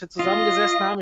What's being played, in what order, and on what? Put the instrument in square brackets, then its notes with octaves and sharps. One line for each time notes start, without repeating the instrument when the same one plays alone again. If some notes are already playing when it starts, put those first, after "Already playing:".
[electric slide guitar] F4 [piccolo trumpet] D#5